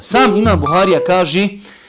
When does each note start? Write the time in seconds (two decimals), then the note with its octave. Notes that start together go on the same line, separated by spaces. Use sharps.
0.15 G#4
0.45 F2
0.66 D6
0.91 B4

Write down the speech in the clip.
Sam Imam Buharija kaže